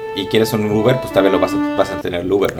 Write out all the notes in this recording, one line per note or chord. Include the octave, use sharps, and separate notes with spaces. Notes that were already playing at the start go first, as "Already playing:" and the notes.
Already playing: A4
E4
D4
D4